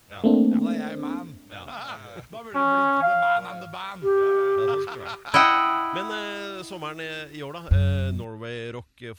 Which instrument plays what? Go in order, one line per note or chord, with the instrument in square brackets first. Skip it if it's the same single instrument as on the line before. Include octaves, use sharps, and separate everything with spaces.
[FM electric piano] A3 A#3 C4 D4
[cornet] C#4
F5
[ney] G4
[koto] E4 D#5 F#5 G5
[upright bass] F#2